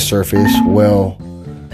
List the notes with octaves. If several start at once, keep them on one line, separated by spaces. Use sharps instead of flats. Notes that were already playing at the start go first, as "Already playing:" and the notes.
Already playing: G1 G2 D3
A#3
C4
A#3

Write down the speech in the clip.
surface, well,